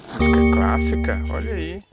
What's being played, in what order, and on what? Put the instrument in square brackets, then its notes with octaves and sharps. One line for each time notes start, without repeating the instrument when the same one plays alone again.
[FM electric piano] D2 A#3 G4 C#7